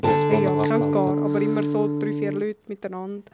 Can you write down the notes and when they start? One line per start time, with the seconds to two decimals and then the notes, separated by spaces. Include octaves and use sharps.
0.03 D3 A5